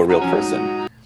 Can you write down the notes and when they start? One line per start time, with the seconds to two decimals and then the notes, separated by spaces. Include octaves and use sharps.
0.09 D#4 F#4
0.21 F#3 C#4
0.32 D#4
0.38 G#2
0.52 F#4